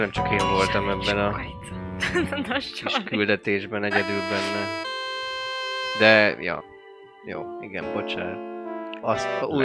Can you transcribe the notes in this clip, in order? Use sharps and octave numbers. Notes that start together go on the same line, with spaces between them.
B1 G#2 C#3 E3 B3 B5
B4 C#5
F#2
E4
C5
F4
A3 C#4 D#4 F4
E4
B2 G3 E5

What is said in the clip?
nem csak én voltam ebben a kis küldetésben egyedül benne. De, ja. Jó, igen, bocsánat. Azt, úgy,